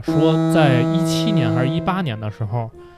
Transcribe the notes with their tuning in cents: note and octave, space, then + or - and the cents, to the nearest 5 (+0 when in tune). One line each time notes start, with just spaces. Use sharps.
E3 -25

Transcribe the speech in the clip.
说在一七年还是一八年的时候，